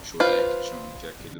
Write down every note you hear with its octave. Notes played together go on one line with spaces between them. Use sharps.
F4 B4 C5